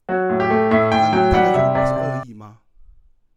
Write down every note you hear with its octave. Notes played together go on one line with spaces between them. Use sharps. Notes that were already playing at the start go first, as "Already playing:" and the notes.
F#3 F#4
A2
G4
A3
A2 E5
A2 G5
F#3 G5
G3 F#5
C3 E5
C3 D5
C3